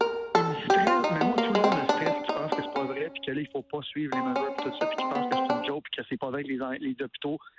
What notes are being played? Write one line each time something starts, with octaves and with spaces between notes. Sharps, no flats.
A#4
A4
G4
F4
D#4
B3
A#3
G#3
C4
C#4
D4
D4
D#4
D4
C#4
C4
C#4
D4
D#4
C4
B3
C4
D4